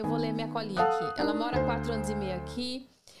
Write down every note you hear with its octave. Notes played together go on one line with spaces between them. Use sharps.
D#3 B3 G#5
A4 F5 F#5 A5 D#6 F#6
D4 D#4 A#4
D2 C5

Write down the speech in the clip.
Eu vou ler minha colinha aqui. Ela mora há quatro anos e meio aqui.